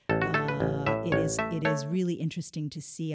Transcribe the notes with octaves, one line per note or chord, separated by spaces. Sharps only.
A1 A4
F#4
A3 A4
B4
A1
A2 E5
A1 C#5
A3 E5
A3 C#5